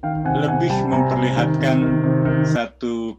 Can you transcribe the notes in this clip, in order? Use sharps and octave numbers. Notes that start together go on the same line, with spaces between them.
D#3 F5 G5
C3 F#5 G#5
C3 F#5 G#5
G3 G5 A5
C3 G#5 A#5
C3
D#3
C3
D#3
C3
D#3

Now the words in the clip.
lebih memperlihatkan satu